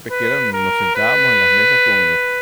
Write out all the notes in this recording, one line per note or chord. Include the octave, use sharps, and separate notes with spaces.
B4
A#4
B4